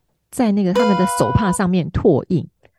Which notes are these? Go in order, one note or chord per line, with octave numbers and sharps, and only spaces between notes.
B4 F5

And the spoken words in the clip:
在那个他们的手帕上面拓印。